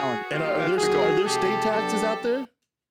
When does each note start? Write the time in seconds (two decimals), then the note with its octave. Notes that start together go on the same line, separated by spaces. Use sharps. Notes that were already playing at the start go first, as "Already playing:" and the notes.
Already playing: F#4 G#4
0.30 F#3 A#3 D#4 F4 G4
0.77 F#3 A#3 D#4 F#4 G#4
1.24 C3 F3 G#3 G4 A4
1.71 F#3 B3 D4 G4 A4